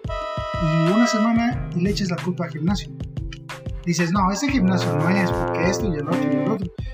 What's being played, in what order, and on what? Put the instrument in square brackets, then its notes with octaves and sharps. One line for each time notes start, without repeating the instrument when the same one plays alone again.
[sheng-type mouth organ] D#5 E5 B5
[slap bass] C3 D#3
[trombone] F2 [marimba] A#2
[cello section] D3 C4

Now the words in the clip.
y una semana y le eches la culpa al gimnasio. Dices, no, ese gimnasio no es, porque esto y el otro y el otro,